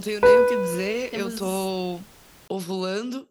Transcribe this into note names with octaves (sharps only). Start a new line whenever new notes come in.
B4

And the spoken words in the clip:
tenho nem o que dizer, Temos... eu tô ovulando